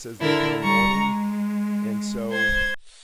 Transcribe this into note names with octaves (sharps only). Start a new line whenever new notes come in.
D3 E4 A#4
G3 A#5 C#6
G#3
C5 G#6